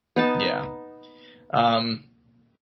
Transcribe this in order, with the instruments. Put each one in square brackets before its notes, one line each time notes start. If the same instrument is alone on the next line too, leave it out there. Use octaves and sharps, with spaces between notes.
[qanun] B3 D#4 A5